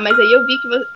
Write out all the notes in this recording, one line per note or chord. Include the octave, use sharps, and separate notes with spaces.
F6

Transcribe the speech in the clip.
mas aí eu vi que